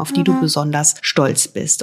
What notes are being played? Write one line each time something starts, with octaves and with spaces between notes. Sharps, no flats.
C#4
C4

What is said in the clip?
auf die du besonders stolz bist.